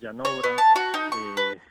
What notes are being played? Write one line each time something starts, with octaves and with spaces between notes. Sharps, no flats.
C#5
B3
A5
F#4
D#4
C#6
B4